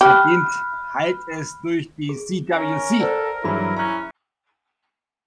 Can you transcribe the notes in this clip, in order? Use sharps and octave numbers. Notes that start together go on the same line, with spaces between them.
G4 B5 F6 F#6
G#4
C#4 A#4
A4 C5 D5 F#5
G2 E3 F#3 E4 G#4 B5
C#4 A#5 F#6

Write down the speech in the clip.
verdient. Halt es durch die CWC.